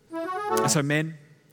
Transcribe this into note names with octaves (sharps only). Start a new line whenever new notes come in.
E4
F#4
G#4
A2 F#4 A4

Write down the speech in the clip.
And so, men,